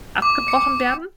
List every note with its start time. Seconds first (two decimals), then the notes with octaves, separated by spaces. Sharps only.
0.22 D6
0.48 C#7